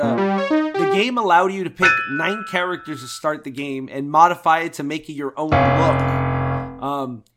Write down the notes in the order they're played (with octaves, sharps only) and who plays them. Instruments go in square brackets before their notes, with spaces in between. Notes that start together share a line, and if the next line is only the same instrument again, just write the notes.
[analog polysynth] A#2
G3
C#5
D#4
G4
[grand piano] E6 F#6 G#6 A6 D#7
F1 C#4 F5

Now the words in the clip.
uh, the game allowed you to pick nine characters to start the game and modify it to make it your own look. Um,